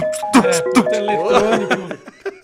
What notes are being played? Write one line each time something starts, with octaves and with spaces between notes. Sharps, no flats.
D#5
G#5
B4
F#4
D#5
G#5
B4
F#4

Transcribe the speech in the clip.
É, eletrônico.